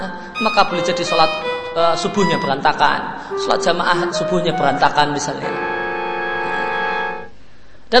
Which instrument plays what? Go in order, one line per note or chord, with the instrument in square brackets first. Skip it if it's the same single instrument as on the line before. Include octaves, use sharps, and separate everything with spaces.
[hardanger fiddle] D#6
C5
D#5
B4
F4
B5
[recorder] G4
F4
D#5
F#5
[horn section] A#2 F3 F#3 A4 G#5